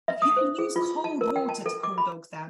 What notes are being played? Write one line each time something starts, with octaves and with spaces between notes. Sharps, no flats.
E5
D#6
C5
G#4
F4
A5
A#4
G5
A5
A4
D6
B5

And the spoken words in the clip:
You can use cold water to cool dogs down.